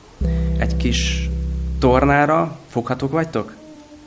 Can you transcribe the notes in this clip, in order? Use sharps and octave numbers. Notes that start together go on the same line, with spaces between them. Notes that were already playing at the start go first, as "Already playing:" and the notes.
C2 E3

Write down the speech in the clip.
Egy kis tornára foghatók vagytok?